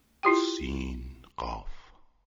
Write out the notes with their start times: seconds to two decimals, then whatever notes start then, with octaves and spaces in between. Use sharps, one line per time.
0.23 E4 F4 G4 G5